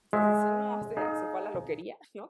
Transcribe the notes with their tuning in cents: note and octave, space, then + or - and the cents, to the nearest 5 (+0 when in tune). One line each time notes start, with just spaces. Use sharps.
G#3 +10 C5 +30 E5 +15
D#4 +0 G#4 +35 F5 +0